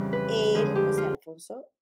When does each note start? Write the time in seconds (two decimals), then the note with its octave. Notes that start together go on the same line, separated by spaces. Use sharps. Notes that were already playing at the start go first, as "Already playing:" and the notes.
Already playing: F2 C#3 E3 G3
0.13 B4
0.54 D3 F3 G#3 G#4
0.75 G4
0.98 F4